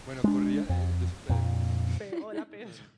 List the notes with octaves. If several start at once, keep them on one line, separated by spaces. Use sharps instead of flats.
G#3 D4
F2
F2 A#2